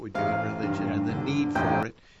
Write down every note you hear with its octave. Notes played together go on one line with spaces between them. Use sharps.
A1 F5
G2
D3
A1 G5